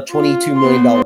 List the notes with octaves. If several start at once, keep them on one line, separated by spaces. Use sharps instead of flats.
F4
B3 C6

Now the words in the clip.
twenty-two million dollar